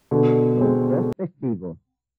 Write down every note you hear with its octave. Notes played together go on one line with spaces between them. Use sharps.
B2 D3
G#3 C4